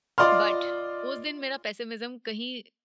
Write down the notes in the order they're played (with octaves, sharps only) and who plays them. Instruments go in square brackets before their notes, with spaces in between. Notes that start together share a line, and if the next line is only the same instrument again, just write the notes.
[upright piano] F4 D5 D#5 C6 F6